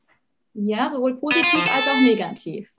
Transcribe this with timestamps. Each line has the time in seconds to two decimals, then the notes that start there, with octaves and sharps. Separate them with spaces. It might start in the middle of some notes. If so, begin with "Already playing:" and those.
1.32 B3
1.44 F4
1.55 F3
1.67 A4